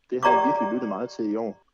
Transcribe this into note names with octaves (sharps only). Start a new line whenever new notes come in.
G4 D5 A#5 C#6 D6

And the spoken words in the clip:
Det har jeg virkelig lyttet meget til i år.